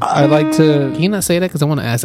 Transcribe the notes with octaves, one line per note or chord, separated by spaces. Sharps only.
D#4